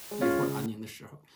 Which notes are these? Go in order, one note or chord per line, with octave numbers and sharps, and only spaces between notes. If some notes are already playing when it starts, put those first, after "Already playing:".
G#3
C#4 F4
C#3